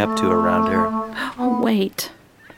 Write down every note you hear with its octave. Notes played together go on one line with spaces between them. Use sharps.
A3
B3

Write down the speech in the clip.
up to around her. Oh, wait.